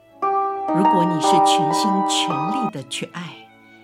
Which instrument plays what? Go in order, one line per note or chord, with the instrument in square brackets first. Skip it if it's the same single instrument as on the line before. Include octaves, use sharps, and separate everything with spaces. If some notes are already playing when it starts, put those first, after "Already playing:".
[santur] G4
D#4
A#5
G3
B5
D#6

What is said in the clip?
如果你是全心全力的去爱，